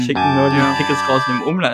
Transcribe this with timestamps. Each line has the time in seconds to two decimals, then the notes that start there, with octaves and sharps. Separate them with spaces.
0.15 F#2 G#5 A5 D6 G6 G#6
0.58 D5 B5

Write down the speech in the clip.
schicken nur Ja. die Tickets raus im Umland.